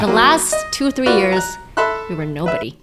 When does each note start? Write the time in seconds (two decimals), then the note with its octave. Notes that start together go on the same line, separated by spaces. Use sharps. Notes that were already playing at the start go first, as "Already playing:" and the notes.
0.07 F#3 A#3
0.52 D#5
1.06 F4 F#4 B4 D5
1.32 A#5 F#6
1.77 A4 E5 B5 C6 F#6
2.46 B4 E5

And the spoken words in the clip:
the last two or three years, we were nobody.